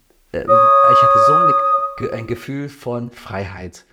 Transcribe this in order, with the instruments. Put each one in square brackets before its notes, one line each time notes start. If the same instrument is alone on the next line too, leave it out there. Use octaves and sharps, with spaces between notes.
[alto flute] C#5 [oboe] D#6